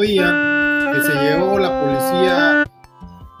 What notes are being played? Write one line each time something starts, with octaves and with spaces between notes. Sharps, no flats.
D4
C#4
D4
D4
C#4
C4
D4